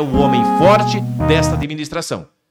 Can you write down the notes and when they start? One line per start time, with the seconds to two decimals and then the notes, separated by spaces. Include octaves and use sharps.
0.14 G3 A#3 C4 G#4
0.65 B2
1.20 D#2 D#4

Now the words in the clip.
o homem forte desta administração.